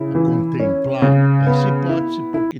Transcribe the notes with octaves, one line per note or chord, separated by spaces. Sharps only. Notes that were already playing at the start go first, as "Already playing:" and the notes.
Already playing: C#3 E4
E3
C#4
C#3
B3
E4
E4